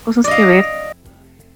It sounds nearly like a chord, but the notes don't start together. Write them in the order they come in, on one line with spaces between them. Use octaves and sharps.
D5 D#5 F5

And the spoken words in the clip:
cosas que ver.